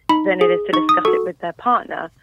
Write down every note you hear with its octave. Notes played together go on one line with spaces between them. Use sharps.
D#4 B5
G#4
D#4 C#6
D#6
F#4 A4 C#6